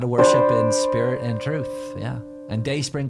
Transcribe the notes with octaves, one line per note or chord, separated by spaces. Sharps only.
D4 C5 D5 B5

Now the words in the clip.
to worship in spirit and truth. Yeah. And day spring